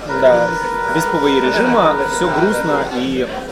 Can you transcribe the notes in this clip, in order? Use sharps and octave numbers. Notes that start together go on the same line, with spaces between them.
A#4 B4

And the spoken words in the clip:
Да. Без PvE режима все грустно и